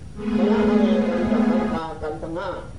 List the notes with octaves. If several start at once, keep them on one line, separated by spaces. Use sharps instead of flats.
G#3 A3 B3 G#4